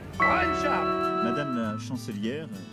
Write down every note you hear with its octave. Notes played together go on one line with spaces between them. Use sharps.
F#3 E4 C#6 E6 B6